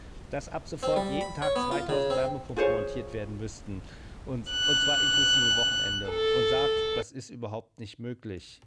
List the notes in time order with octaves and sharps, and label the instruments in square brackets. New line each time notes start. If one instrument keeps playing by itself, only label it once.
[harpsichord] C4
G3
B5
C#5
B3
F4
C#3
C4
[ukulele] F4 G#4 C5 C#5
[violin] F#6
A4